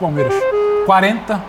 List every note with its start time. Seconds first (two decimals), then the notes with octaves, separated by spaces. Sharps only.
0.18 C5
0.29 G4
0.41 C5
0.52 G#4